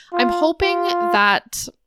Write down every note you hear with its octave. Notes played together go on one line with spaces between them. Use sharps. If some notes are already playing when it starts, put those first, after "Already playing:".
F4
F4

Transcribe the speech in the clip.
I'm hoping that